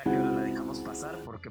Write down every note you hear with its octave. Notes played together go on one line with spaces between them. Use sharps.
C#2 C4 E4 F#4 F#5